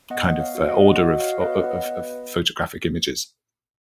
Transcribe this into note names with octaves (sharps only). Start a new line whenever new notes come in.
B3 D#5 F#5
C#5 F5
F#4
D#5 F#5
F#4 D#5 F#5
C#5 F5
B3 B4 D#5
D#5 F#5
B3 B4